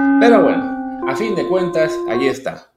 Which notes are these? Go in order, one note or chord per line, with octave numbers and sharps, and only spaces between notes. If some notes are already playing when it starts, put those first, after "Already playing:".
Already playing: C#4
C4
F4
F4
F#4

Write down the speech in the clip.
Pero bueno, a fin de cuentas, ahí está.